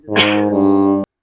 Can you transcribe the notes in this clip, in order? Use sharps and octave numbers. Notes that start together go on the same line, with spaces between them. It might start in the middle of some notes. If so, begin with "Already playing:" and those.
G#2
G2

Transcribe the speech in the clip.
ikke sett for oss